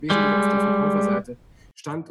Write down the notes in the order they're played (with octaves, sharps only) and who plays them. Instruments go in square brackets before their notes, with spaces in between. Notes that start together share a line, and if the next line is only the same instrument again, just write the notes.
[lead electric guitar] G3 G#3